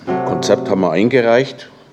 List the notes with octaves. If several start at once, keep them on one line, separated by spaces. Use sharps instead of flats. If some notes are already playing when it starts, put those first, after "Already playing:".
C3 F#3 A3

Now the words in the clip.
Konzept haben wir eingereicht.